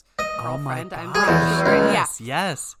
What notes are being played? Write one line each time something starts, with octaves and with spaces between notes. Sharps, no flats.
D#5
G#4
E2
C#2